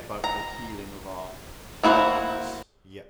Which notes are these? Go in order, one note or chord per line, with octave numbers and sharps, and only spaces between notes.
A#5
A#3 E4 F#4 A4 C5